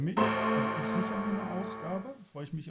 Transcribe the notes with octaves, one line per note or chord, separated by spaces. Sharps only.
A1 D2 A2 A3 C5 C6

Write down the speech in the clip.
mich. Also ich sichere mir eine Ausgabe, freue ich mich